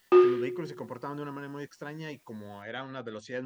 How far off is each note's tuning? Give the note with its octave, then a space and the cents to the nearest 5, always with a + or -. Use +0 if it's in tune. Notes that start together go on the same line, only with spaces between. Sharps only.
F#4 -35